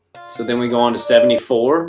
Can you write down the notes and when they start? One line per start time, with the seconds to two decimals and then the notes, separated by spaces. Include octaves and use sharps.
0.15 F4
0.35 F4
0.56 E4
0.70 E4
0.78 D#4
0.99 D4